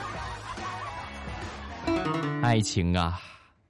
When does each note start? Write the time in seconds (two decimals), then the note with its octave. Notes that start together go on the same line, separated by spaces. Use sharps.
1.87 E4
1.96 F#3
2.05 D#3
2.14 E3
2.23 D3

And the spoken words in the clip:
爱情啊，